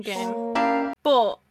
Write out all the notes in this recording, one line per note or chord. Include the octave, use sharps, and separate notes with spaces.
A#3 C#5 A#5
C#4 D4 E4 G4 A#4 F5 A#5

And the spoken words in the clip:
game, but